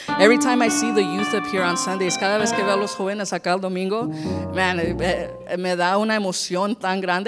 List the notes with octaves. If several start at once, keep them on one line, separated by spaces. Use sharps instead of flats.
D4
F#4
D5
C4
G5
A#3
C5
D#3
F#2
B1
C5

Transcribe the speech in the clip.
Every time I see the youth up here on Sundays, cada vez que veo a los jóvenes acá el domingo, man, eh, eh, me da una emoción tan grande.